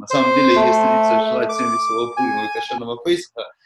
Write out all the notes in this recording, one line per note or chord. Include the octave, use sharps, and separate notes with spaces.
C5
A3
D6
G#5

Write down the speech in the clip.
На самом деле есть традиция желать всем веселого Пурима и кошерного Пейсаха.